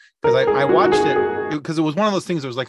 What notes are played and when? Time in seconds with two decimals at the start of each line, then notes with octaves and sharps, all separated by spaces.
0.24 A#4
0.47 G#4
0.69 F#4
0.84 F#4
0.92 G#4
1.16 G#4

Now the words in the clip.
because I I watched it because it was one of those things that was like